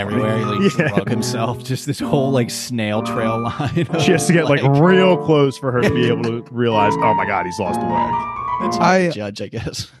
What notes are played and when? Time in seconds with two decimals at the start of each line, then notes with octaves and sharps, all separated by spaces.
0.11 B2 G#3 D6
0.44 D#6
1.06 B2 G#3
2.00 A#2 G3
2.94 A#2 G3 D6
3.05 D#6
3.16 D6
3.89 D3 F3 A3
4.83 D3 F3 A3 B5
5.77 C#3 E3 A3
6.71 C#3 E3 A3 A#5
6.85 B5
6.99 A#5
7.19 A5
7.65 A#2 F3 G#3 G#5
7.90 A#5
7.96 B5
8.04 A#5
8.13 D6
8.36 C#6
8.48 B5
8.60 A#2 F3 G#3 C6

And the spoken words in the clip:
everywhere. He like Yeah. drug himself. Just this whole like snail trail line. She has to his get like real close for her to be able to realize, oh my god, he's lost a leg. That's hard I- to judge, I guess.